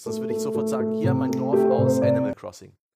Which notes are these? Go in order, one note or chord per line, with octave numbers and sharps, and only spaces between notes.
A3
A3
A3
A3
C3
A3
A3 G4
C5
C3
C5
C3 D5